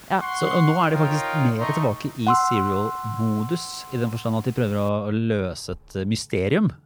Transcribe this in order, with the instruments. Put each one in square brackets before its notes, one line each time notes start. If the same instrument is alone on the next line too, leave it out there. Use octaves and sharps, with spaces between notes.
[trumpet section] F#5 C6 C#6
D#4 F4 A#4 C#5 G5 A#5
A3 D#4 D#5 A#5 C6 C#6
[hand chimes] F#5 C6 E6